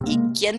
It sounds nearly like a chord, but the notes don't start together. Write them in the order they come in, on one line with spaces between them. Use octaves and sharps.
C3 C4 A#3 G#3